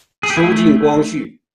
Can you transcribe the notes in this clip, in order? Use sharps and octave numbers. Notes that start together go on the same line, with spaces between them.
G#4
G4
E4
A3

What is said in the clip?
囚禁光绪，